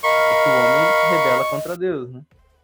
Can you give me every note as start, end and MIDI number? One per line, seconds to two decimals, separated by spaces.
0.04 1.37 70
0.04 1.63 75
0.04 1.37 77
0.04 1.37 83
0.04 1.54 85